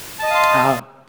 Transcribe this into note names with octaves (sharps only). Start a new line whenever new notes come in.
D#5 F5 A5 C6 D#6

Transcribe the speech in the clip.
a